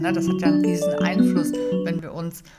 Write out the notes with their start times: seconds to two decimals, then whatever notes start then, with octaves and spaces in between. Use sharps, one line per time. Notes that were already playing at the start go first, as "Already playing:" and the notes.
Already playing: E4
0.09 F#3
0.28 F#3
0.45 D4
0.64 A4
0.82 D5
1.00 F#3
1.19 B3
1.36 D4
1.53 B4
1.72 F#3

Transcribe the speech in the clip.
Ne? Das hat ja einen riesen Einfluss, wenn wir uns